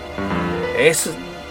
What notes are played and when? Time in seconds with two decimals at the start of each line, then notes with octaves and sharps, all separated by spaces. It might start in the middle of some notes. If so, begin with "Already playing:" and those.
0.18 G2
0.30 F2
0.51 A#4
0.63 B4